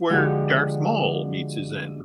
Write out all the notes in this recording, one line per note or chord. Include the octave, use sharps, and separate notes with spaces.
D3 F3 G#3 D#4 F#4 G4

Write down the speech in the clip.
where Darth Maul meets his end,